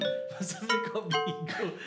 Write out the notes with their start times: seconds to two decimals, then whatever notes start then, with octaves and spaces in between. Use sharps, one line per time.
0.01 C5 D5
0.69 A#4 B5 F6 A#6 C#7
1.11 A4 F#5 C6 G6 G7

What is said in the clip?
Masa kok Bigo?